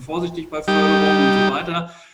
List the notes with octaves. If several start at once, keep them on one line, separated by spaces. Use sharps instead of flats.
G3 D#4 G4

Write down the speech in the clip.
vorsichtig bei Förderungen und so weiter